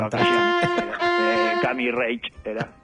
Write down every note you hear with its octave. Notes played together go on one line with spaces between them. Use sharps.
F4
F4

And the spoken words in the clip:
vacaciones. Era, eh, Cami Reich era.